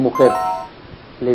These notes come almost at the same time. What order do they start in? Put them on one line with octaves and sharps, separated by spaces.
C6 E5 F#5 E6 A#5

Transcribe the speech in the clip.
mujer. Le